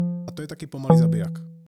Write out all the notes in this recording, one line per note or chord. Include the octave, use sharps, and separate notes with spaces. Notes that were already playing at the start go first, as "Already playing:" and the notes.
Already playing: F3
E3